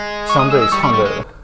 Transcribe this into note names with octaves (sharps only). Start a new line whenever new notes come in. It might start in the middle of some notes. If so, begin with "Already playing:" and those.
Already playing: G#3
C#6
D#6
E6
E6
G3 C#6
G3
G3
G#3